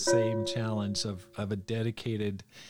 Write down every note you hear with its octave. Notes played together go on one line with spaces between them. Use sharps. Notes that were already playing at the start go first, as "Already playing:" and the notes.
F4 C#5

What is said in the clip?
same challenge of, of a dedicated